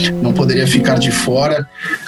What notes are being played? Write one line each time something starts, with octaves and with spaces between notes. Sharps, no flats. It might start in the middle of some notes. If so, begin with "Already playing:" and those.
Already playing: F3
F#3
A#3 C4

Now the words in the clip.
não poderia ficar de fora